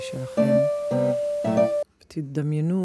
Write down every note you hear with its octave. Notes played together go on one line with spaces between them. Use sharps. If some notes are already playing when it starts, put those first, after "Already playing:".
Already playing: C5
D3 A3 D5
C3 G3 B3
A2 F#3 A3 E5
D5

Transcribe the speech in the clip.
שלכם. תדמיינו